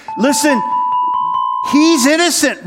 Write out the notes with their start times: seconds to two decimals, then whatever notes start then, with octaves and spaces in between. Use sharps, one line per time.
0.08 A5
0.29 A5
0.50 B5
0.72 B5
0.92 B5
1.14 C6
1.34 C6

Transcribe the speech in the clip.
Listen, he's innocent.